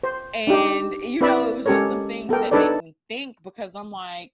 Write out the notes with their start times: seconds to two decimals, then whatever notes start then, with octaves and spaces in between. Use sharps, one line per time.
0.03 C5
0.47 D4 D#4 G4
1.21 C4 E4 B4 D5 E5 B5
1.66 G#3 C#4 G4 A4 A#4 C#5
2.29 B3 A4 A#4 G5
2.51 D4 D#4 A4 B4 C#5 D5